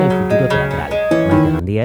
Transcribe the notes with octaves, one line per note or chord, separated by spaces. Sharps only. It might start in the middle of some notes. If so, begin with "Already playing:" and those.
Already playing: F#3
C#3
G#3
C#3
C#4
G#3
E3 C#4
D#3 E4